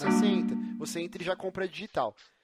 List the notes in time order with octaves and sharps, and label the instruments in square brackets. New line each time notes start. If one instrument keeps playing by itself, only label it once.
[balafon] G3 G#3 A#3 D4 F#4